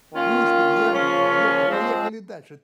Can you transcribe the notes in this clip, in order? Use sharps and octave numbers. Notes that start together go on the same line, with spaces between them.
D#3 A#3 C#4 F4
C#3 F3 A#3 C#4 F4
F3 G#3 C4